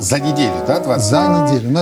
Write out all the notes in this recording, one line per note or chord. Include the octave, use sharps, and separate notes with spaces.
B2 F#3 F#4
D#4
D4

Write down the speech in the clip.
за неделю, да, 22? За неделю. Но